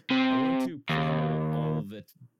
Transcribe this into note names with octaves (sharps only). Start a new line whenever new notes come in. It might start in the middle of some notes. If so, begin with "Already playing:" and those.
C3
D#2